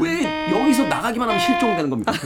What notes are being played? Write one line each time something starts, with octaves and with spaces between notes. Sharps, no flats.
D#4
F4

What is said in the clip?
왜 여기서 나가기만 하면 실종되는 겁니까?